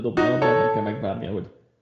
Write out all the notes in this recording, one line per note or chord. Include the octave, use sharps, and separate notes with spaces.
D#4 F#4
A4 C#5